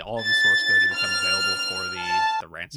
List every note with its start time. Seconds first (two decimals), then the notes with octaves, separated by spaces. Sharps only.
0.21 A6
0.95 F6
2.01 A5